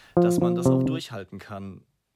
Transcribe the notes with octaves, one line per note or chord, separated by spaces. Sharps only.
F3
F3
C3